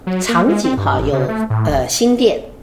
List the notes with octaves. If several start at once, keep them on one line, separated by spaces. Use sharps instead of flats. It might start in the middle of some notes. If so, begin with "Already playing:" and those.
F#3
A#3
G#3
C4
G2
A1
C#3
A3
A2
E1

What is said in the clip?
场景哈有呃新店